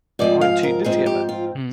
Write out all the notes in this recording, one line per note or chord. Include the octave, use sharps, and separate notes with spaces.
G#2 F3 C4 D5
F5
A#4
G#2 F3 C4 G#4
G4
F4